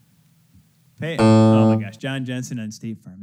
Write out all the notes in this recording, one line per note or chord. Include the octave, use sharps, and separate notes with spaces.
A2